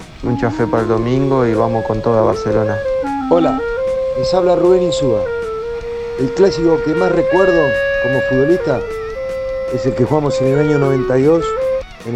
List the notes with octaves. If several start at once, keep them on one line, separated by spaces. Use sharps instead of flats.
C#4
D#4
F4
F#4
A#4
C5
C#5
C#5
C#5
F4
A4
C5
C#5
C5
C#4
C4
C4
A#4
C5
C5
C5
A#4
A4
A#4
A#4
A#4
C5
C#5
A#4
A4
C5
C5
A#4
F#4
A4
C5